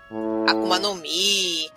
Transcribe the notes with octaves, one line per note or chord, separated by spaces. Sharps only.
A2